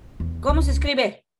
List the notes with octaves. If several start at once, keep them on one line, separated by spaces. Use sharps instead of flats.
E2
C#2 D#4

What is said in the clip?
¿Cómo se escribe?